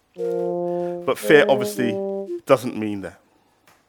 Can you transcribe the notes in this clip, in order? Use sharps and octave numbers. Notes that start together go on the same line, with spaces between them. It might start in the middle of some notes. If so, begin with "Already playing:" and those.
F3 A#4
G#3 C5
D5
C5
G3 D#4
F4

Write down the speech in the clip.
But fear obviously doesn't mean that.